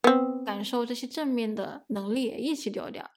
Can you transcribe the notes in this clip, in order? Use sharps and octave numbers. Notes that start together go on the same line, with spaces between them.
B3 C4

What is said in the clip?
感受这些正面的能力也一起丢掉。